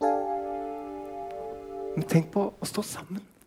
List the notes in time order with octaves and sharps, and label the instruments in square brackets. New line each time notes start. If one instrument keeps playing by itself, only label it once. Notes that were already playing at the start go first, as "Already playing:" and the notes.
[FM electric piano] D4 G4 A4 D5 F5 G#5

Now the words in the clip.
Men tenk på å stå sammen